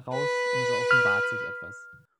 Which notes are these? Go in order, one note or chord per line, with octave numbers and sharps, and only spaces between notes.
B4
F6